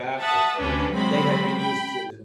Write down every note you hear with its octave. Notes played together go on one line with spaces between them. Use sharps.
E5 F#5 A5 D#6
D2 C3 C#4 D4 B4
C3 F#3 G#3 C4 B5
G5 B5